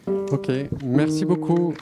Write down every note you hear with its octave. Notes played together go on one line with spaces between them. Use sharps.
G3
D#3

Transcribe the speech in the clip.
Ok, merci beaucoup.